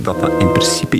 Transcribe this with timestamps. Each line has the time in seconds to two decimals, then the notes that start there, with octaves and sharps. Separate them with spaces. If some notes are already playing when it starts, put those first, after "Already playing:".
0.11 E2 D#4 F4 C5